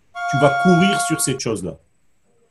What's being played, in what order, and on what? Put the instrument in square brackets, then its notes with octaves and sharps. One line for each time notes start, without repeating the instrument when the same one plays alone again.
[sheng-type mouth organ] F5 C#6